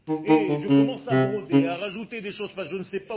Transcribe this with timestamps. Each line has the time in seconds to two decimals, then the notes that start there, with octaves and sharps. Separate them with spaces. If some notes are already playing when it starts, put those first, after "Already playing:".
0.08 D#3
0.29 D#3
0.49 D3
0.69 C#3
1.11 C3
1.52 C#3